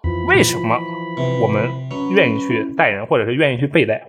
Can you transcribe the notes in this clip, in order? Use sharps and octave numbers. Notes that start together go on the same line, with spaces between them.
F2 E3 F3 F4 B5
A#2
C3 B4
F#3 C#4 B4
E4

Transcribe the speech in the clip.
为什么我们愿意去带人，或者是愿意去被带？